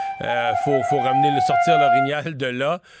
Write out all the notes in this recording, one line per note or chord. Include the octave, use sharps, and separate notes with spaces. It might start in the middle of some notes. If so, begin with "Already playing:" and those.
Already playing: G5
G#5
G5
F#5
F5
F#5
F5
E5
F5
F#5
G5
F#5
F5
F5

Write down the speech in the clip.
euh, faut faut ramener le sortir l'orignal de là.